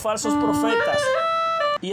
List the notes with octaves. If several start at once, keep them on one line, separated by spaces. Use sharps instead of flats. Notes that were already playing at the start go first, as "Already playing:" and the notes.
D4
A#4
D5
D5
C5
E5
D5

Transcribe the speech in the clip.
falsos profetas y